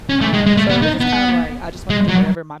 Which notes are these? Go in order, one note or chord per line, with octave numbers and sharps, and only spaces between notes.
C#4
A3
G#3
G#3
A3
B3
D#4
B3
G#3
F#3